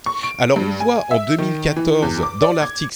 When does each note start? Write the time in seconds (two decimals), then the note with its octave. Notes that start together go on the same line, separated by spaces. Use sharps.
0.06 C#6
0.23 D7
0.56 G2
0.80 G#5
1.11 E5
1.38 D#3
1.76 E3
2.02 E2
2.23 D6
2.42 D5
2.62 G#6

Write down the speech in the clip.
Alors on voit en 2014 dans l'article,